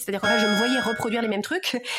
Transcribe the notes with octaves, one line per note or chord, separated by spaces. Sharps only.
D#5 G#5 F6 F#6 G#6 C#7